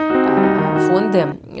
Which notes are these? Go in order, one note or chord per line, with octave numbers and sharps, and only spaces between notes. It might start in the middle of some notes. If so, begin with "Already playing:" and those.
Already playing: D#4
C4 F#4
G4
G3
D#4
D#3 D#4
F#4